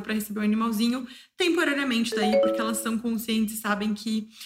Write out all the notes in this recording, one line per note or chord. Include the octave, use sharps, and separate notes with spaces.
A4
F#5
C#5
E4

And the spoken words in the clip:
para receber um animalzinho temporariamente daí, porque elas são conscientes, sabem que